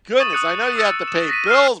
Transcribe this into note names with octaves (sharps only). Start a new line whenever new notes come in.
C#6 D#6 A6 D#7 E7 F#7
D#6 F#6 C#7
D#6 E6 A6 C#7
E7
A#6 B6 D#7
F6 F#6 C7 E7